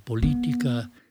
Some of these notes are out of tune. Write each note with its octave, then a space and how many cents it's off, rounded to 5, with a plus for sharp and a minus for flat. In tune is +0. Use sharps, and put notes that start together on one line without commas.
B3 -30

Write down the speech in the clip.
política,